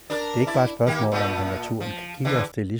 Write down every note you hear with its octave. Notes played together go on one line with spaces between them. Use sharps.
D4 A#4 D5
E4 D5
D#3 A#3 G4
A#2 A3 B3
F3
E2 D3 E3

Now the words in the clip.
Det er ikke bare et spørgsmål om, hvad naturen kan give os, det er lige